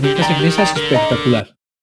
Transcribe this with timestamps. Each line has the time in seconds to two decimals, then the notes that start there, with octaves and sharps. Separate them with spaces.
0.04 D3 G4
0.16 D3
0.21 D5 G5 A#5
0.28 D#3
0.39 G4
0.58 D5 G5 A#5
0.76 D3 A#4
0.94 D#5 A#5
1.12 A#4